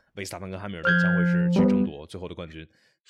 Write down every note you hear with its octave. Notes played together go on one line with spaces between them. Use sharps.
F3 F6 G6 G#6
G3 B3